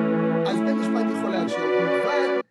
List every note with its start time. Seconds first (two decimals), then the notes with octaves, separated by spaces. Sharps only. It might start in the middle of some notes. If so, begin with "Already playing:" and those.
Already playing: E3 A3 C#4
0.51 A3 C#4 E4
1.52 C#4 F#4 B4 D5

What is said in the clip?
אז בית משפט יכול להרשיע, ובלבד,